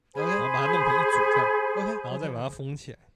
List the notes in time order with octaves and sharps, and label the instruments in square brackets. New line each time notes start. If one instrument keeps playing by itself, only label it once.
[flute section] G#4 C5 G#5 B5